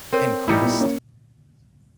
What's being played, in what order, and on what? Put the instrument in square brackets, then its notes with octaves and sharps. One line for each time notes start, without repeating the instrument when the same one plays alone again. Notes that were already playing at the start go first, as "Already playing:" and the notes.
[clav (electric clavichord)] C4 [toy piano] A4 A#4 C#5
[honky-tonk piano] A1 C#7 [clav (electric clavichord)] G3 D#4 E4
[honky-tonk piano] A#2 B3
A#3 C#4